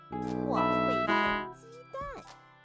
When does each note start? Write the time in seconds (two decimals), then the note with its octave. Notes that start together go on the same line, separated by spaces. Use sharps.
0.12 B1 G#4
0.57 D4 E5 B5
1.07 G#3 E4 F#4 B5